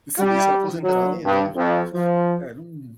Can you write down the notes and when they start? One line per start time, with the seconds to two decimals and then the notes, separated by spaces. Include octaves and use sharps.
0.18 G3
0.82 F#3
1.23 G2
1.55 F2
1.94 F3